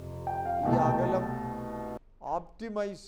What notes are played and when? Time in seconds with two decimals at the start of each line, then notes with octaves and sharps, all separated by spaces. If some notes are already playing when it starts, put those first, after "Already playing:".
Already playing: F2 C3 F3
0.27 G5
0.45 F5
0.63 C2 B2 A3 G5
0.73 A5
0.81 G5
0.91 A5